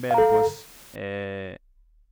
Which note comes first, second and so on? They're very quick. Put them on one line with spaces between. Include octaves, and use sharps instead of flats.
F5 A#5 A4